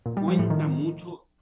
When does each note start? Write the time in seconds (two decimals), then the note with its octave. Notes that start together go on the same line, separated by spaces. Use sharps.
0.06 A#2
0.17 G3
0.28 F3
0.39 A2
0.50 D#3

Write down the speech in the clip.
cuenta mucho